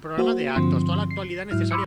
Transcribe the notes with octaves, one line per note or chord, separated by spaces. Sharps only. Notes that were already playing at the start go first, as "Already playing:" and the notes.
A#3 F#4 C5
G2 D3 F3 C4 C6
C7
G#2 F#3 E4 F6
B5 C6 D6 E6 C#7